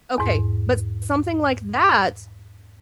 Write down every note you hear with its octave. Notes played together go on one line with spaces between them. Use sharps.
E2 G#2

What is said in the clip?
okay, but something like that,